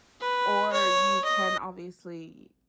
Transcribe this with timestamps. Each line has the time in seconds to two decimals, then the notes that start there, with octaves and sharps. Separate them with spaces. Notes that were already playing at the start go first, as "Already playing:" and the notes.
0.20 B4
0.73 C#5
1.24 D#5